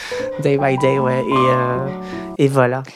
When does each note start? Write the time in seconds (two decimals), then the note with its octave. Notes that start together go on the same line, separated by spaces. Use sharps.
0.11 B4
0.19 D4 C5
0.59 F#3 G5
0.78 B5
0.96 A3 B5
1.31 C6
1.35 D4 D6
1.75 F#3
2.13 E4